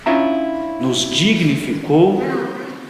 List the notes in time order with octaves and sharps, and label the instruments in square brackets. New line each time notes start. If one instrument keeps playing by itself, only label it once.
[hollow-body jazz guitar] C#4 D4 E4 F4 E5 A#5